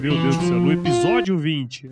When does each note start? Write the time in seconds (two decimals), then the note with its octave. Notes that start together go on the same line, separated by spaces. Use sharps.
0.10 E3
0.40 F3
0.85 F4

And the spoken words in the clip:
Meu Deus do céu, no episódio 20.